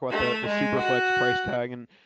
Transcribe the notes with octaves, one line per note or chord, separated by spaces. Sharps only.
A3
G#3
F#4